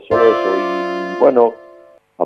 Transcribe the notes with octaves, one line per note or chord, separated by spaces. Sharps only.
F4 C5 D5 E5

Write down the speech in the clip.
solo eso. Y bueno, a